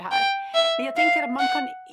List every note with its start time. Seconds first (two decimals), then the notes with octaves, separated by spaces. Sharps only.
0.12 G5
0.55 E5
0.97 F5
1.39 F#5